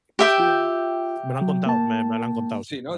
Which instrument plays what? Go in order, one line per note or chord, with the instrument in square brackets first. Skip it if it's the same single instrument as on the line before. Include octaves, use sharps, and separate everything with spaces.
[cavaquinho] G4 E5 G5
[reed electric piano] F4
F#3
A#3 A5